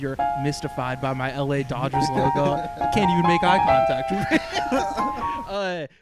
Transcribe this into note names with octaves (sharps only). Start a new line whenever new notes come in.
F5 G#5
G5 A#5
G#5
G5 A#5
F5 G#5
F5 G#5
G#5
G5 A#5
G#5 C6
G5 A#5
G#5
E5 G5
F5 G#5
G5 A#5
G#5 C6
A#5 C#6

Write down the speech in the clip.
you're mystified by my LA Dodgers logo, can't even make eye contact with me. Uh,